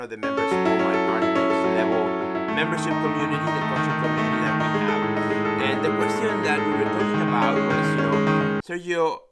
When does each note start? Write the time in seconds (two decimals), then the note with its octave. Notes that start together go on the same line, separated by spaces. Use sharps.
0.23 C#4
0.37 A4
0.51 F#3
0.65 E4
0.79 C#4
0.94 A4
1.08 F#3
1.22 E4
1.36 C#4
1.50 A4
1.64 F#3
1.78 E4
1.92 C#4
2.07 A4
2.21 F#3
2.35 E4
2.48 A3
2.62 D#3
2.77 D#3
2.91 D#4
3.05 A3
3.19 D#3
3.33 D#3
3.47 D#4
3.61 A3
3.76 D#3
3.90 D#3
4.04 D#4
4.18 A3
4.32 D#3
4.46 D#3
4.60 D#4
4.74 G#3
4.88 A4
5.02 A2
5.17 D#4
5.30 G#3
5.45 A4
5.59 A2
5.73 D#4
5.87 G#3
6.01 A4
6.15 A2
6.29 D#4
6.43 G#3
6.58 A4
6.71 A2
6.86 D#4
7.00 G#3
7.14 D#3
7.28 D#3
7.42 C#4
7.56 G#3
7.70 D#3
7.84 D#3
7.98 C#4
8.12 G#3
8.27 D#3
8.41 D#3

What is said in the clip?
of the members of my Art Next Level membership community, the coaching community that we have. And the question that we were talking about was, you know, Sergio,